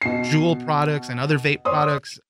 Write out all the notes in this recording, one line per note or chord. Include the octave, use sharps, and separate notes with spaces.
B2 C7
C#5 D5 C6 D#6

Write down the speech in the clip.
Juul products and other vape products.